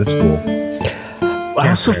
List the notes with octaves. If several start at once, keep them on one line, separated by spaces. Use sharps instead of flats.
D3
A3
D4
A5
F4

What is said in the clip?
It's cool. I also fair.